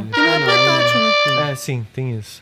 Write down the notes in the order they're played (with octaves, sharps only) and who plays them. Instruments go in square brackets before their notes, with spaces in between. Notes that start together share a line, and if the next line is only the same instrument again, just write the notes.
[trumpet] A#4
D5
D5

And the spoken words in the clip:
ele. E não Ah, é não, portátil, não. né? É, sim, tem isso.